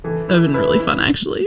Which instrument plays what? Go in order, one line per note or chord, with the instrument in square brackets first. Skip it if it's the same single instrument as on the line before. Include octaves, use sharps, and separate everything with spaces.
[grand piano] E3 [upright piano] A4
[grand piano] E4
[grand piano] E4 [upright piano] B4
[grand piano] E4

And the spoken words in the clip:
That would have been really fun, actually.